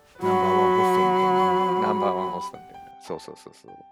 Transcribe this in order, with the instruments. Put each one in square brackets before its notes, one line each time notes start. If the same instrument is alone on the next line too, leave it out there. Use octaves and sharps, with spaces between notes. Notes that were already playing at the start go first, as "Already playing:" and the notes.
[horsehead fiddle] F#3 [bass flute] F#4 [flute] B5